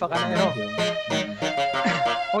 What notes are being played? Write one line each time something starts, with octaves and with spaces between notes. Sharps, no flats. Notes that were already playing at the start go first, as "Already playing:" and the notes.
A#2 D#5
F3 G#3
F3 G#3
D#3 F#3
D#3 F#3 F5
C#3
C3
A#2
A#2